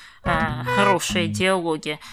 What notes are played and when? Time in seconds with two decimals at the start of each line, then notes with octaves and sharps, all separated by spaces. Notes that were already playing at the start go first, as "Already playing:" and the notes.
0.25 C#3 C#5
0.33 B2
0.40 A2
0.48 B2
0.67 B4
1.09 G#2